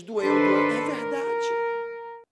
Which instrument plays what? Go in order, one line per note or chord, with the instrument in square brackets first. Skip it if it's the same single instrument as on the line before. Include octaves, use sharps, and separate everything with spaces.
[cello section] D#3 D4 A4 B4 C5
A#4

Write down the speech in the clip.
doeu, doeu. É verdade.